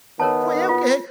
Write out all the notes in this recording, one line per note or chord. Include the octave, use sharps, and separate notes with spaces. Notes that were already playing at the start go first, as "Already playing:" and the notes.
D#3 B3 A#4 C#5 A5
F4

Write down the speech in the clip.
Fui eu que errei.